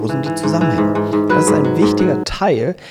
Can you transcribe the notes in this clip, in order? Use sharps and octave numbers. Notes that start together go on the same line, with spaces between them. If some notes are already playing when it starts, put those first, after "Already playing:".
Already playing: G#2
E3
E3
G#2
E3
G#2
G#2
G#2
F#3 B4
G#2
F#3
G#2
F#3